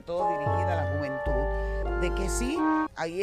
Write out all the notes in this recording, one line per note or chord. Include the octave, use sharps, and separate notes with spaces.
G#3 D5
F#2 A3
G#1 G3
F4 F5
D#4 G5 C#6